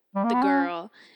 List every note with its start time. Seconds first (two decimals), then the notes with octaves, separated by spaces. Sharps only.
0.15 G3
0.24 A#3
0.33 B3
0.42 C#4